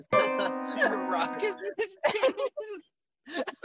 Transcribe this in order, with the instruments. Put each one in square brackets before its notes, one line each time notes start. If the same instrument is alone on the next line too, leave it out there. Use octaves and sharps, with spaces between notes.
[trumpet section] B3 D#4 A#5 [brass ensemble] C4 [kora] C5 [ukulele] D5